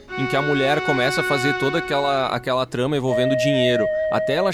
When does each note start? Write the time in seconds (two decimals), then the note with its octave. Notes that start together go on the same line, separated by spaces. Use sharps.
0.11 F#4 F#5
3.08 D#5